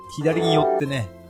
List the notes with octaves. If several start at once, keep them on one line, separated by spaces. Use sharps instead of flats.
D3
E3
F#3
G3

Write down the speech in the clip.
左に寄ってね、